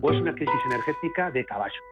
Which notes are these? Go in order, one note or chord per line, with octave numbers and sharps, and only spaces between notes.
A2 B3 G4
B4 A#5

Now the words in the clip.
o es una crisis energética de caballo.